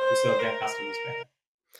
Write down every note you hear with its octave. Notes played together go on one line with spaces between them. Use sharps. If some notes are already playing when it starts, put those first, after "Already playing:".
Already playing: C5
A#4